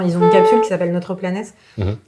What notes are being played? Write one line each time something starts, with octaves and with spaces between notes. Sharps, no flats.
A4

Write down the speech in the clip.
Ils ont une capsule qui s'appelle Notre Planète, mhm.